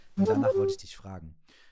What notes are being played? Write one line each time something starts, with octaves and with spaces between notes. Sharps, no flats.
G3
A4
C#4
C5
G4